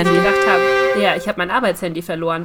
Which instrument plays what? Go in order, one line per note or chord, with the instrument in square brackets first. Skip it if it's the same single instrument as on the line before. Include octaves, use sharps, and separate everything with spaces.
[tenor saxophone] G4 [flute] C5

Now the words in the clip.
Als ich gedacht habe, ja, ich habe mein Arbeitshandy verloren.